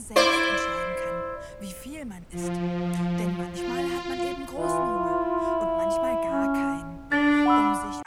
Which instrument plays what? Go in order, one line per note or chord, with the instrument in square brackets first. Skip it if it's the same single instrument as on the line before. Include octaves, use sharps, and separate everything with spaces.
[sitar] E4 C5 D5
[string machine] F3
F4
[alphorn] E3 [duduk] F4
[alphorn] E4
[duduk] C#4
[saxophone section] D4 [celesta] A6
[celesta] F#5 B5 E6